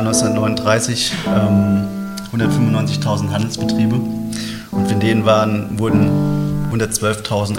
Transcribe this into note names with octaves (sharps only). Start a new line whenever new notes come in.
B2 B3 E4 A4
G3 E4 A4
D3 G3 D4
A2 E3 B3
G3 B3 G4
D3 G3 D4 A4